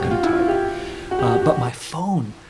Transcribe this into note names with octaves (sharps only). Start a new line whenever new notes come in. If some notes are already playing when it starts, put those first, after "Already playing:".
Already playing: F#4 G4
F4
E4
F4
G4
F#4
G4
F#4
G4
F#4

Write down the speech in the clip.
couldn't type. Uh, but my phone,